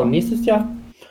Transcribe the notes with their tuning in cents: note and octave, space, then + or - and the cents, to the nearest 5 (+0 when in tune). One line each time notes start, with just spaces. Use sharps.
A#3 +0